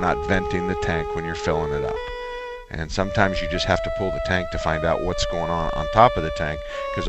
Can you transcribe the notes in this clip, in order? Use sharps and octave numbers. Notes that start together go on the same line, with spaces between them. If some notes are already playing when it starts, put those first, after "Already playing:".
Already playing: G#4
A4
B4
D5
E5
D#5
D5
C#5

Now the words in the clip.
not venting the tank when you're filling it up. And sometimes you just have to pull the tank to find out what's going on on top of the tank because